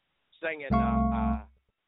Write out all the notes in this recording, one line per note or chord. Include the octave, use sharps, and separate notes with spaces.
C2 A3 F5 C#6